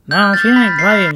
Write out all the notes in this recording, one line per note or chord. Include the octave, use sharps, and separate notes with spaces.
G6
F6
A6
B5 B6
C7
F6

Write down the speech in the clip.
No, she ain't playing.